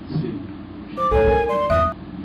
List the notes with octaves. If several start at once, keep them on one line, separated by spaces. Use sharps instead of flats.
C5 D6
D1 D2 A4 C#5 G#5
C#4 A#4
D5 C6
E2 E5 D#6 F#6